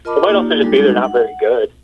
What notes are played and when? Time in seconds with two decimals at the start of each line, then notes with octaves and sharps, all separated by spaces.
0.05 F4 A#4 D#5 A5 B5 D6
0.28 A#3 D#4 F4 G4 D5
0.62 G3 G#3 D4 D#4 F#4 A4
1.04 F#5